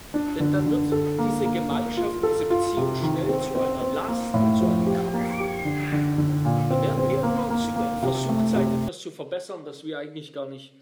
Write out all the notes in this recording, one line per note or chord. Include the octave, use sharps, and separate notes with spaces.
D4
D3
D3
A4
A#3
A#3
A#3
F4
A4
F4
C3
D#3
C4
C4
C4
A#3
A2
F3
G4
A#3
G4
D3
D3
D3
A#2
C4
C4
A#3
A#3
A#3
C3
A3
C3